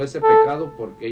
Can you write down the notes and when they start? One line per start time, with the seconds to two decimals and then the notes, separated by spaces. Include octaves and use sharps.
0.23 A4